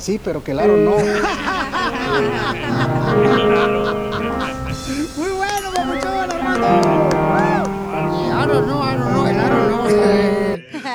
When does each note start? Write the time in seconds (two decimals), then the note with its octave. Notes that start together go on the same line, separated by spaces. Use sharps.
0.60 G#3
1.79 A#3
1.93 C4
2.06 C#3
2.19 A#2
2.66 A#2
2.71 C3
2.85 D#3
2.98 G3
3.07 A#3
3.11 G#3
3.25 C4
3.31 A#3
3.39 G#3
3.46 A#3
4.20 A#3
4.30 C4
5.78 C4
5.89 C#4
6.42 C4
6.55 A#3
6.62 G3
6.67 F3
6.81 D#3
6.94 D#3
7.12 D#3
7.23 G3
7.30 F3
7.47 G3
7.93 D#3
8.00 F3
8.23 A#2
8.33 C3
8.43 C#3
8.53 D#3
8.66 C3
8.79 A#2
8.92 C3
9.06 G3
9.15 F3
9.24 G3
9.36 C#4
9.44 C4
9.51 A#3
9.58 G#3
9.72 A#3
9.85 G#3
9.98 G3
10.11 G3